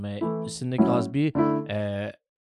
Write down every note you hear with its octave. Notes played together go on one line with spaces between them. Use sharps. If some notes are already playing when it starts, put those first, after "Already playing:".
E3 A3 E4
A2 F#3 C#4 E4
D3 A3 E4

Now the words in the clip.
Mais Sidney Crosby euh,